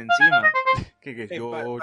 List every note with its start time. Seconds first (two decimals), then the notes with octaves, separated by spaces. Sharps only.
0.10 F5
0.21 G#5
0.32 F5
0.43 D#5
0.55 C5
0.67 C5